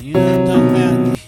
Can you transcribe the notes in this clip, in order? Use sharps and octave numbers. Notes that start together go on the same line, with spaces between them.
C3 F#3
B2 D#3